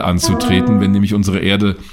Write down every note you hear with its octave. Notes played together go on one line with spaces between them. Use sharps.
E4
A#3
B3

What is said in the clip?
anzutreten, wenn nämlich unsere Erde